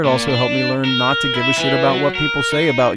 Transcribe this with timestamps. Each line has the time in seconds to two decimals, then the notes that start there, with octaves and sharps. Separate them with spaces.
0.05 A#2
0.29 D4
0.85 A#4
1.35 E4
1.58 E3
1.89 F#3
2.15 A#4
2.52 D#4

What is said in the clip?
It also helped me learn not to give a shit about what people say about